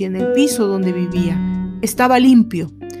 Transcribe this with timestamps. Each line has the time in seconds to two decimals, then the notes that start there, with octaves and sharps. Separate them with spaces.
0.19 B3
0.51 B3
0.83 F#3
1.16 F#3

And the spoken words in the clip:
y en el piso donde vivía. Estaba limpio.